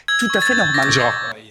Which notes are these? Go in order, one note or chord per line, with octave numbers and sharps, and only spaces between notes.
E6 G#6
C#6
A6
G6
D6 A#6
D6